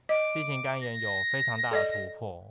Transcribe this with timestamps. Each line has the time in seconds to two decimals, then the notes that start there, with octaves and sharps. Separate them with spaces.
0.09 D#5 D6
0.81 A#6
1.71 A4 D5 D#5